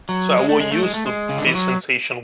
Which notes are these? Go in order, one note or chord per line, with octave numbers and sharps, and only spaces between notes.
F#3
G#3
A3
G#3
A3
G#3
A3
G#3
C#3
D3
E3
F#3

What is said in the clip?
So I was used to this sensation